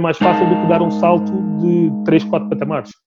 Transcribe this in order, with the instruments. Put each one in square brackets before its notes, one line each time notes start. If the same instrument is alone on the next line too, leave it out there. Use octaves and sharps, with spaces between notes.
[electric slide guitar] G#3 D#4 A#4 D#5 F5 A5